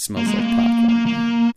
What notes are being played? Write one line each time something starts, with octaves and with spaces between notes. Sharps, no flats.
A#3
G#3
A#3
A#3
A#3